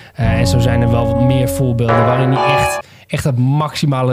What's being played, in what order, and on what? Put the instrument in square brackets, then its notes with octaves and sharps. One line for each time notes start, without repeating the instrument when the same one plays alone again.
[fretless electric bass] F1 F#2 F3 [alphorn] C#4
[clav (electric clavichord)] C#2 E3 [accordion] A#2 G#3 [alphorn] F#4
[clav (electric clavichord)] A2 [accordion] D5 G#5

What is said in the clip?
Uh, en zo zijn er wel wat meer voorbeelden waarin hij echt, echt het maximale